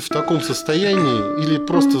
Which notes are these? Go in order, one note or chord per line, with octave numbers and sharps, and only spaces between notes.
E4
D4
C#4